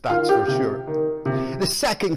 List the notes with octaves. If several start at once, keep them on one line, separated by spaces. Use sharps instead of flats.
D#3 F4
G4
C3
D#3
C3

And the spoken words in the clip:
that's for sure. The second